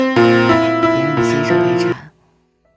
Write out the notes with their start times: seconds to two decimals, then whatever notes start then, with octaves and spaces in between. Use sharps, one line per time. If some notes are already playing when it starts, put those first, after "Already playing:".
Already playing: C4
0.16 A#2
0.49 E4
0.83 E4
1.17 A#2
1.50 F3